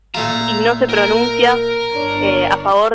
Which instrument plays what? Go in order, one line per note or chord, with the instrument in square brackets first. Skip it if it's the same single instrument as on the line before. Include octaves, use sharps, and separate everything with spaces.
[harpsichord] A#2 A3 F4 [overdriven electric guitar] A#5
[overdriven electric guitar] A#4
[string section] G1 D4 C#5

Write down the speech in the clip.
y no se pronuncia eh, a favor